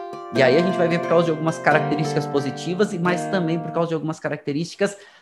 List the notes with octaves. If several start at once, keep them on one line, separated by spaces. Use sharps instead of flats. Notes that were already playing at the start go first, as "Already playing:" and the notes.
Already playing: F4 G4
D5
C3 F3 A#3 C5
C5
D5
D5
C5
C5
C5
D3 G3 A#3 A#4
A#4
A4
G4
D#3 A#3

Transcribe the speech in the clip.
E aí a gente vai ver por causa de algumas características positivas, mas também por causa de algumas características